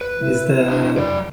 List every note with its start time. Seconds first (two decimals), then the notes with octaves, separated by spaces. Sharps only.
0.01 B4
0.21 C3 E4
0.67 B1 D4
0.98 F2 F#3 D5